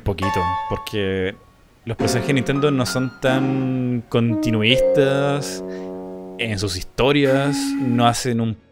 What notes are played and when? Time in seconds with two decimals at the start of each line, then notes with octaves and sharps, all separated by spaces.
0.22 C#5 A5
1.99 F#2 B2 G3 A3 A#3 C4
2.53 F#2 D#6
2.87 F6
3.26 C#2 D#3 F#3 A#3
4.28 D#4
4.70 F#2 C5
7.25 C#4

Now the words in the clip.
poquitos. Porque los personajes de Nintendo no son tan continuistas en sus historias, no hacen